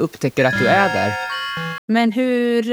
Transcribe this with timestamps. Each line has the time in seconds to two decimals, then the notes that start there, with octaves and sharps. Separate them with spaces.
0.37 G#6 A6 D#7
0.53 A2 G3 F6 C7
0.77 C5 F#5 A#5
0.94 C7 D#7
1.30 C#6 G6 A6 A#6 F#7
1.57 E3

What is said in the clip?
upptäcker att du är där, hur...